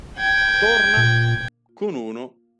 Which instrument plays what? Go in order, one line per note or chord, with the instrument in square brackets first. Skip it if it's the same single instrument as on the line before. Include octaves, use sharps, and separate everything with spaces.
[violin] G5 G#6
[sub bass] A#2